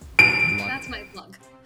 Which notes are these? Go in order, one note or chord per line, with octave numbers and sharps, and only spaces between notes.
D7